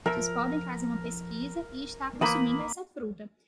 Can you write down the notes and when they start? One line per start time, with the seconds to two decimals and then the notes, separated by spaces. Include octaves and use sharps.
0.06 F3 A#4 E5
2.21 E3 A#3 C5 B5 D#6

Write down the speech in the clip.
Vocês podem fazer uma pesquisa e estar consumindo essa fruta.